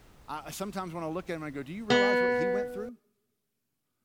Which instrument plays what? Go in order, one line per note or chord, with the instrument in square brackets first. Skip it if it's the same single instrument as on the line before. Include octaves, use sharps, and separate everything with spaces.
[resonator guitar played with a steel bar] B3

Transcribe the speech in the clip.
I, sometimes when I look at him, I go, Do you realize what he went through?